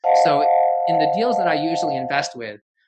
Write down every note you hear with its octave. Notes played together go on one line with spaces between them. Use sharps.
C5 D#5 F5 F#5 A5